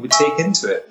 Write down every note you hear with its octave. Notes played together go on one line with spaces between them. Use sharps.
E5 G#5 C#6 E6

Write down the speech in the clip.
would take into it.